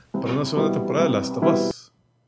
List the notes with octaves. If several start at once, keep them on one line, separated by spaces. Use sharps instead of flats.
C2
B2 G3 B3 E4
C2
B2 G3 B3 E4